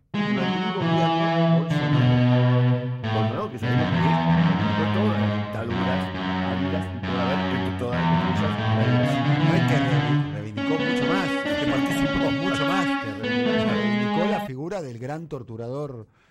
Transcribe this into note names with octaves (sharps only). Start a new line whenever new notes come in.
G#3
F#3
E3
D3
B2
A2
B2
F#2
E2
E2
F#2
G#2
F#2
F#2
F#2
E2
F#2
G#2
A2
B2
C#3
D3
E3
B2
C#3
D3
C#4
B3
C#4
D4
C#4
C#4
C#4
C#4
B3
A3
G#3